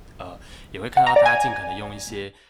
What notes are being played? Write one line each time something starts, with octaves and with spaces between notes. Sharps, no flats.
F#5
A#5
D5
G#5